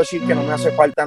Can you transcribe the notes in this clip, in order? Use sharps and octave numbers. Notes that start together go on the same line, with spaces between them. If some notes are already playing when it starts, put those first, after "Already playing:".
Already playing: C#5
B2 F#3 B3